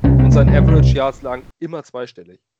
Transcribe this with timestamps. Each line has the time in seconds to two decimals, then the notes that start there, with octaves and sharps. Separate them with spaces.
0.04 C2 C3 C#4
0.19 C4
0.32 A3
0.46 C2 C3 F#3
0.57 F#3
0.68 D#3